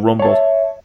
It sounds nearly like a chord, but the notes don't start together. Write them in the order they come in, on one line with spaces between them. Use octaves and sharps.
C#5 A5 E5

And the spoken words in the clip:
Rumble,